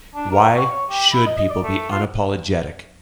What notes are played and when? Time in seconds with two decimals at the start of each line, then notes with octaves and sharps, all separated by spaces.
0.15 D4
0.31 A#4
0.56 F#4
0.70 C#5
0.90 G4
1.12 E4
1.26 D#5
1.38 D#5
1.50 D5
1.63 A3
1.90 F4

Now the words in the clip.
Why should people be unapologetic